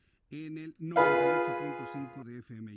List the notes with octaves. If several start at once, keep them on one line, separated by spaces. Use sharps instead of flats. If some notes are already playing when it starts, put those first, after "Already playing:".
F4 G#4 B4 F5